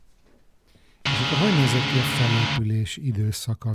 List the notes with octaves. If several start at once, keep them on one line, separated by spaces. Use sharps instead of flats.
D2 C#3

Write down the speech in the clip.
És akkor hogy nézett ki a felépülés időszaka?